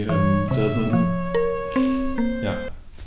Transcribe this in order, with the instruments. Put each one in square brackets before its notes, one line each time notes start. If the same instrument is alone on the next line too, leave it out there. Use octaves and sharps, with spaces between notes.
[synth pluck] E3 [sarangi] C#5
[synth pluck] C3 [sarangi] E5
[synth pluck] F3 [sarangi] C#5
[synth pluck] A#4
C4
[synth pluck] A#3 [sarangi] C5